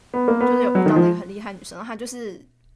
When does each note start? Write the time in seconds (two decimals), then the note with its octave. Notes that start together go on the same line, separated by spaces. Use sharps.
0.14 B3
0.28 A#3
0.41 B3
0.75 F#3
0.86 D#3
0.96 F3